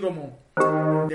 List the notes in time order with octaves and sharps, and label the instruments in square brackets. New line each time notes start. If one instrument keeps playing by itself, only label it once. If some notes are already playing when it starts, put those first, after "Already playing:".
[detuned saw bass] D#3 [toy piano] G4 C5